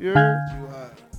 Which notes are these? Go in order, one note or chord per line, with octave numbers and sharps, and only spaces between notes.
D3 F5 G#5 F6 G6 G#6